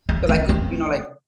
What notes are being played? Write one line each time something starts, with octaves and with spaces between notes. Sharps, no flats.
G3
A#3
C4